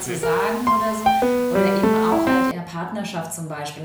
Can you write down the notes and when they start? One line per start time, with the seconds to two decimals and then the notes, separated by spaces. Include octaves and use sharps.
0.23 A#4
0.67 C6
1.06 G5
1.22 B3
1.55 G3
1.83 A3
2.12 E4
2.27 C4